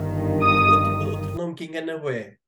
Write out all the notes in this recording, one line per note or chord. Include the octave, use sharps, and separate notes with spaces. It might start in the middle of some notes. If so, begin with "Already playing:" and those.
Already playing: G1 G2 D#3
D#6